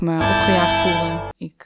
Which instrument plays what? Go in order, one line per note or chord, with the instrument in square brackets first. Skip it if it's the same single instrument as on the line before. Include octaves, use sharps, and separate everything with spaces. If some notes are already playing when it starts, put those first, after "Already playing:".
[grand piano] G1 D6 G#6 [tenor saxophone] E4 [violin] A5 G6